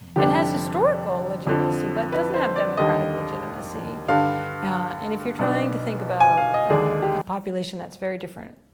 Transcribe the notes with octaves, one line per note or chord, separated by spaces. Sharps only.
F1 F2 D3 G3 D4 G4
F2 D3 F3
B4
C5
D5
D#2 D3 G3 D#5
G2 D3 G3 F5
B1 B2 B3 D4
G#5
F5
D#5
D#2 D3 G#3 D4 G#4
G4